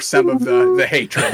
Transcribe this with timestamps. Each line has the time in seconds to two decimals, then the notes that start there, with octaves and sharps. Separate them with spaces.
0.15 G4
0.23 F4
0.31 C4
0.39 B3
0.48 F#4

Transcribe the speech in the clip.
some of the, the hatred,